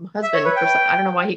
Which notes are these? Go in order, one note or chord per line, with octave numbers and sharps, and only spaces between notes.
E5
C#5
B4
G5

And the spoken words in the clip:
husband for some, I don't know why he